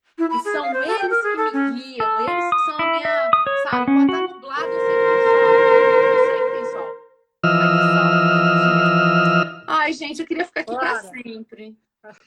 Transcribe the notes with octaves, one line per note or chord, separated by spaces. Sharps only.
E4
B5
G#4
F5
C5
A4
G5
A#4
G#4
A4
C#4
A4
F4
D#6
E4
E5
D#6
C#5
B3
C#4
F#4
A#4 C5
E3 F3 D#5 E6 F6